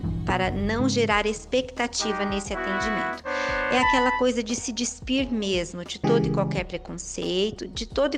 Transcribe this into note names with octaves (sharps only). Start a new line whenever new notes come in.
A#1 G2 E3
B2
F#1
G#2 C#3
G#3 D#4 G4
B3 E4 F#4
B3 D4 C5 C#5
A5 B5
C#3 E3 G#3 G4 G#4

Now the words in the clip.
para não gerar expectativa nesse atendimento. É aquela coisa de se despir mesmo de todo e qualquer preconceito, de todo e